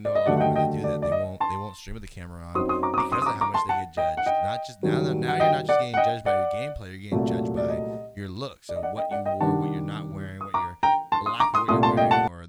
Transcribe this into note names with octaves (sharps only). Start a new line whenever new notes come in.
D5
D#5
D#2 D3 F#3 A3 D5 F#5
F#5
D#5 G5
D#5 G5
D5
D5
D#5
A5 C6
F#2 F#3 C4 D#4 C6 D#6
C6 D#6
A#5 D6
D#6
A#5 D6
C6 D#6
D#6
A#5 D6
A#5 D6
A5 C6
F#5 A5
D#5 G5
F#5
D#5 G5
G2 D#3 F#3
F#5
D#5 G5
D5 F#5
F#5
D#5 G5
D5 F#5
C2 A#2 F#3 A3
D5
D#5
D5
D#5
D5 F#5
D#5 G5
D5 F#5
D#5 G5
C3 D#3 G3 D4 F#5 A5
D#6
A#5 D6
G5 A#5
A5 C6
C6 D#6
A#5 D6
C6 D#6
C2 A#2 A3 C6 D#6
A5 C6
D#5 G5
F#5 A5